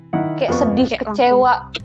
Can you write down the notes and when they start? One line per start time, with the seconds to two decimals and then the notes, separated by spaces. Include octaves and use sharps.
0.13 D#3 E4 F#5
0.48 F2 B3 C#6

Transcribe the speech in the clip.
Kayak sedih kayak kecewa.